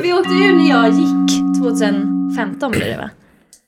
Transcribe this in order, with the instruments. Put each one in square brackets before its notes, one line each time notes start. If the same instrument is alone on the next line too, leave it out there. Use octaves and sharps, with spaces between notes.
[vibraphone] F#3 C#4 D#6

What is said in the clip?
vi åkte ur när jag gick. 2015 blir det va?